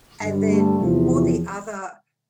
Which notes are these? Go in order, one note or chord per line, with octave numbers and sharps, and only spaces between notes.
G2 D3 G3
A3
E2 C3 F3